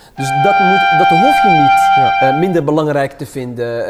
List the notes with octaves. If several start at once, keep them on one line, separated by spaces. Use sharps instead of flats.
F5 G5